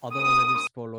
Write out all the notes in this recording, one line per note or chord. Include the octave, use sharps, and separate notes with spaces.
D#6